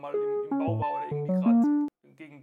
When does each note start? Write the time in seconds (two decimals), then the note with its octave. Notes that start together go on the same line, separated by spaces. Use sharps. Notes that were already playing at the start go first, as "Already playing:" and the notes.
0.14 G#4
0.51 C#4
0.68 A2
0.82 A5
1.11 D3
1.29 F#3
1.46 A#3
1.64 D4